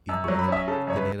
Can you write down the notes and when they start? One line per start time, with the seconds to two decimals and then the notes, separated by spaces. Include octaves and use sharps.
0.09 F#2 E6
0.24 C#6
0.28 F#3
0.39 B5
0.48 C#4 E5
0.68 C#3 A4
0.87 F#2 C#5
0.97 B4